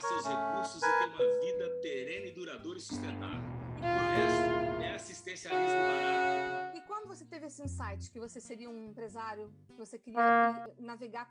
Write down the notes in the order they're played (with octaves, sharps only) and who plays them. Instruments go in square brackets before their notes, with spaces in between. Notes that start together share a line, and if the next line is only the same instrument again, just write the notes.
[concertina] A#4 C#5
A3 C#4
A#4 B4 G#5
[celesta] B4
[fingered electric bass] G2 B3 D4
D#1 A1 B2
[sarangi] F4
[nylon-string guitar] A#3 E4 G#4
[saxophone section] C#3 F#4
[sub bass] F2
[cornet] A#3